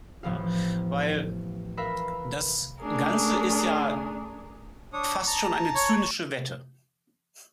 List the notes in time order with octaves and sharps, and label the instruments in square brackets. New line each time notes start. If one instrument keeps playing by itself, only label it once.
[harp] A1 F3 B3 F5
A#4 B4 E5 F5 B5
[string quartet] A3 C#4 D4 G#4 A#4
[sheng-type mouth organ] D4 C#5 D#6
A5 A#5
[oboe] C#5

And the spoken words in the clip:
Ja, weil das Ganze ist ja fast schon eine zynische Wette.